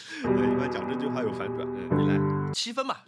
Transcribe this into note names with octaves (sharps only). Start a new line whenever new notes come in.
E2 B2 G3
G2 D3 G3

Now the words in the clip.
呃，一般讲这句话有反转。嗯，你来七分吧？